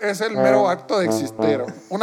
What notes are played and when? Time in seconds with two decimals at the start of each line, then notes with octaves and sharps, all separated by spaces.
0.35 C3
1.05 A2
1.39 A2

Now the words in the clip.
es el mero acto de existir. Un